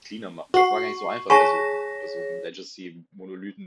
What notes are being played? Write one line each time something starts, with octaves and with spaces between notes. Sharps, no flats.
F#4 C#6 C7
G#4 C#5 G#5 A5 C#6 A#6